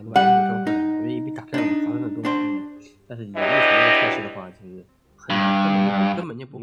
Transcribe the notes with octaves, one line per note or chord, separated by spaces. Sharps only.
G3 F#5
D#4
D4 D#4
D4 C5
E2 E3 F#3 D4 G4 D#5
G2